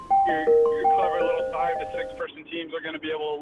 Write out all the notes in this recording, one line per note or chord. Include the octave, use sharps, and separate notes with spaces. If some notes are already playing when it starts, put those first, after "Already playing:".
Already playing: C6
G5
D#5
A#4
C6
G5
D#5
C5
C5
G5
D#5
C5